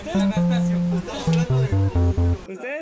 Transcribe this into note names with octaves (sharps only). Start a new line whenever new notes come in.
G3
F3
E3
C3
G2
F2
F2